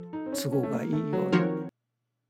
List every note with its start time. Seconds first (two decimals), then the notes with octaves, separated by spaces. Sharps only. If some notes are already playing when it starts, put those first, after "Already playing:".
Already playing: F3 A4
0.13 D#4
0.26 C4
0.32 C#4
0.53 C#4
0.63 A3
0.73 A#3
0.93 A3
1.13 F#3
1.32 D#3 F3 C4 F#4 A#4 C#5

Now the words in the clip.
都合がいいように